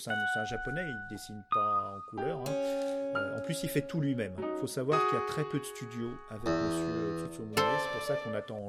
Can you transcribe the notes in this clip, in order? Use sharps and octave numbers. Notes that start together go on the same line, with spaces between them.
F#5
D#6
G4
C#4
F6
F#3 D#4
F#4 G#4 D#6
E2
A4 C5 D5